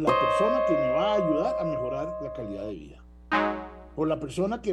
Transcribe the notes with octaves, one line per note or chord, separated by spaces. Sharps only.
C5 C#5 D#5
F#3 G#3 D#4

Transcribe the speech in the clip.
la persona que me va a ayudar a mejorar la calidad de vida, por la persona que